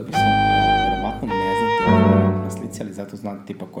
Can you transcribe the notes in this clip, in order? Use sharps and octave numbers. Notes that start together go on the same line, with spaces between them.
G#1 G5
A#4
G2 F#3 A3